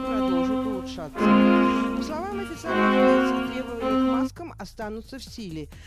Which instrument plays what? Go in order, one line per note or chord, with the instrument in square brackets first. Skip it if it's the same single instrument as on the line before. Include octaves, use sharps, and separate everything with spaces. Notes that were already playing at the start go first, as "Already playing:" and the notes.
Already playing: [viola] C4
[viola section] G#3 C4 F4 [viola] A#3
[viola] A#3
[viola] G#3 [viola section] C4 F#4 C5
[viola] A#3
C4